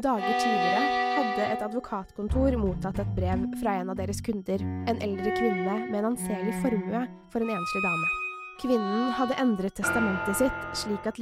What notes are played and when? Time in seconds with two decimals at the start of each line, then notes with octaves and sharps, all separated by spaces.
0.16 B3 G4
2.29 D2
2.66 D3 F3
2.94 G#1 G3
3.17 F2
3.32 B3
3.96 F#1
4.54 F#2
5.14 F#4
6.17 F#3
7.45 D#6
8.58 F#4
9.82 F1 F2 F3 E4 F6 D7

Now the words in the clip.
dager tidligere hadde et advokatkontor mottatt et brev fra en av deres kunder, en eldre kvinne med en anselig formue for en enslig dame. Kvinnen hadde endret testamentet sitt slik at